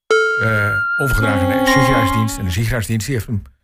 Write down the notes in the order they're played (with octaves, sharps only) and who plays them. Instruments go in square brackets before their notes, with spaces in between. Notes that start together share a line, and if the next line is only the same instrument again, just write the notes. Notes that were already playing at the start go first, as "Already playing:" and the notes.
[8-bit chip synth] A4 [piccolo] F6
[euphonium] C4 [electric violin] C#4
[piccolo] C6 [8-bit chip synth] A#6